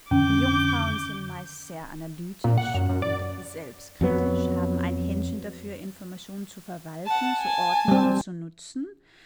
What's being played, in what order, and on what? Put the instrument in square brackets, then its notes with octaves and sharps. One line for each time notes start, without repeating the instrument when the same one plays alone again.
[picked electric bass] F2 D3 D#3 [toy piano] C#4 [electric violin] D6 G6
[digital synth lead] A#2
F#5
F#2
F#2
D5
[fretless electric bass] F2 F#3 B3
[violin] F#5 A5
G#5 A5
[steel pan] G3 C4